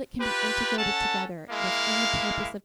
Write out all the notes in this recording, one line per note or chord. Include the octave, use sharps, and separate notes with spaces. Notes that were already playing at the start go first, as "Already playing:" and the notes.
F4 G4 B4
C#4 A4 F#5 A5
G#3 A#3 E4 F5